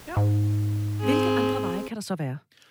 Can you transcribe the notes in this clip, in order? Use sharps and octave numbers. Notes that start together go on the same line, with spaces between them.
G#2
C4 G#4